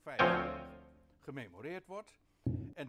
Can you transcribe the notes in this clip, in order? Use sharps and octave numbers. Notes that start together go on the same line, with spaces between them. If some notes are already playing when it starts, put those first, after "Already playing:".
D2 F3 C4 C#5 G5 G#5